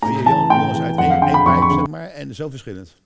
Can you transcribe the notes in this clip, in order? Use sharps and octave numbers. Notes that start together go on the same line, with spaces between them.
A2 A#5
E3 A5
A2 G5
E3
F2 F#5
F5
D3 G5
B5
F2 C#6
C#6
D3